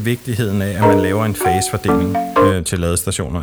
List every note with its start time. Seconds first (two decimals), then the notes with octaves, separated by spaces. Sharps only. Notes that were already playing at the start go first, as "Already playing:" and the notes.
0.82 D4 G#4 A#4 B4 D#5 A#5
1.41 F#4 F#5
1.88 F#3 A#3 C#4 A4
2.15 F5
2.36 D4 A#4 C5 C6 D6